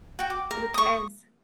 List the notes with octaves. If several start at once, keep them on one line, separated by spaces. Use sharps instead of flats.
F#4 G5
D6
A#4
C#6 D#6